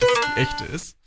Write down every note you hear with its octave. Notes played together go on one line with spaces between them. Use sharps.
B4
B3
A#3
D4